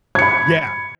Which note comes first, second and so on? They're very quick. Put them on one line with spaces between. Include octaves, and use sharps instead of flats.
G#6 C#7 B5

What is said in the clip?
yeah